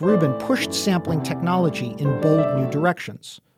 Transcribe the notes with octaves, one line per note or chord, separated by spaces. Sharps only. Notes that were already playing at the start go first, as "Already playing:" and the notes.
C5
A2 E3 A3 D5
F#2 E3 A3
E2 C3 E3
A2 G3
E2 D3 G3 C5
D5
D5
E5
A2 F#3 A3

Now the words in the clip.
Rubin pushed sampling technology in bold new directions.